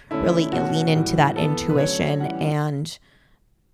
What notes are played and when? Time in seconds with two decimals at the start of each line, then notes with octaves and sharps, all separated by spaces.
0.11 D3 A3 C#4 E4
0.52 B2 A3 C#4 F#4
0.94 A2 E3 G3
1.36 E3 B3 A4
1.69 B4
1.78 D3 F#3 A3 C#4 C#5
2.20 E3 G3 C#4 F#5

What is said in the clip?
really lean into that intuition and